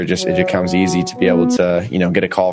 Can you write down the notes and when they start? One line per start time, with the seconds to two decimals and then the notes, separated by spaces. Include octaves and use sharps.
0.19 F#3
1.17 B3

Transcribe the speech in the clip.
It just it just comes easy to be able to you know get a call